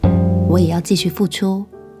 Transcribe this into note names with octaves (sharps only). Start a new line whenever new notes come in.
F#2 F3 G3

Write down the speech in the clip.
我也要继续付出，